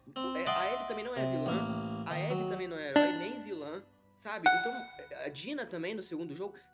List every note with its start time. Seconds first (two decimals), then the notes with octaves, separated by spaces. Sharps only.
0.16 C4
0.47 D#5 E5 F#5 G5 A5 C6
1.16 C3
1.46 A1 A#3
2.10 D#3
2.30 F#3
2.96 D4
4.46 F#5